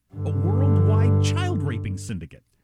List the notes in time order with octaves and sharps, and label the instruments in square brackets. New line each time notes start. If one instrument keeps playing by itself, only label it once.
[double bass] G2 D3